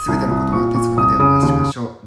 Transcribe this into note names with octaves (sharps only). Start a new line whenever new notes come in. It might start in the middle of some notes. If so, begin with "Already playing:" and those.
Already playing: D#6
C2
C2
A#2 C#6
A#2 C#6
C2 D#6
C#3 D#6
D#2